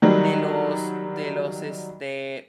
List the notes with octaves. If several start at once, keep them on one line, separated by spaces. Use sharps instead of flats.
D#3 F#3 G3